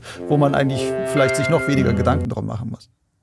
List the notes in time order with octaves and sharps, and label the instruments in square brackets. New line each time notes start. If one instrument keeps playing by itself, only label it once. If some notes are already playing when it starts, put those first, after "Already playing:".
[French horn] F2
C3
[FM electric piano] F6 C7
[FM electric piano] F2 G3 [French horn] B2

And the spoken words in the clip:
wo man eigentlich vielleicht sich noch weniger Gedanken drum machen muss?